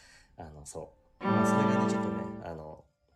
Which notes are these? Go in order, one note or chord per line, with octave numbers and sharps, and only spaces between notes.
A2 G3